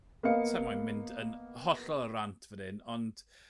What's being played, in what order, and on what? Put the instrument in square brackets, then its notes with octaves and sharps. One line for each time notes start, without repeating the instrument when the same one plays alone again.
[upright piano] A#3 B3 B4 D#5 F5 C#7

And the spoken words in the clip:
sa'n mwyn mynd yn hollol rant fan hyn, ond